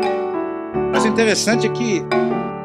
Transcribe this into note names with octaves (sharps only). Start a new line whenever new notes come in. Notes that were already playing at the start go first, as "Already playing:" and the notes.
D5 G5 G#5
A3 C4 B4 A5 B5 C6
A#3 F4 F#4 D#5 F5 G#5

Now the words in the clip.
Mas o interessante é que